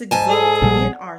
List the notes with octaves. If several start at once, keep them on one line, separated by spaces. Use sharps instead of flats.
G#2 G#5 A5
G#4 A4
A#1 A#2 G3